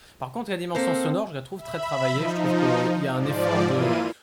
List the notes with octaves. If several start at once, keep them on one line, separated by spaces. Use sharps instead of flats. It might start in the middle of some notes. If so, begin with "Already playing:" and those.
A#3 C4 A4 C5
E5 B5
F3 D#4
G#2 F3 D5
E3 A#3 E4 F4 D#7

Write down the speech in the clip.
Par contre, la dimension sonore, je la trouve très travaillée. Je trouve qu'il y a un effort de,